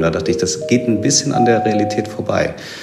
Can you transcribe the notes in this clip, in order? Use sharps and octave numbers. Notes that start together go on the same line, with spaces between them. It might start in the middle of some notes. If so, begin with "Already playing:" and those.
Already playing: G4
A#4
D#5
G#4
F#5
C5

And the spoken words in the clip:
Da dachte ich, das geht ein bisschen an der Realität vorbei.